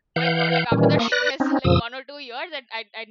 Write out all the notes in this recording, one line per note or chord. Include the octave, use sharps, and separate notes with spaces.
E3 F5 F#5 G6
A#2 D#3 E3 G3 C#4
A#3 C#6 D#6
B4 D5 F#6 A#6
C4 C#4 D#4
F2 A#2 C#3 F3 D#6 E6